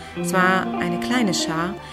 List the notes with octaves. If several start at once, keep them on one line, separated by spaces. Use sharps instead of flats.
F3
A#2 F4
A#3
G4
F4
A#2
D#4
D#4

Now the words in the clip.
Es war eine kleine Schar,